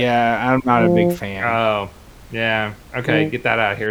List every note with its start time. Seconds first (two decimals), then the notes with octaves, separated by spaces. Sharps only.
0.75 F3
3.07 D#3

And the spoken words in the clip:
yeah, I'm not a big fan. Oh, yeah. Okay, get that out of here.